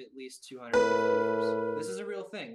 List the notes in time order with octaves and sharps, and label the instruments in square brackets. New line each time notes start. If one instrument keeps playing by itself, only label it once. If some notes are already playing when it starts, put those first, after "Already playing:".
[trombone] A2 [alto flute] A#4 [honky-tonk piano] B4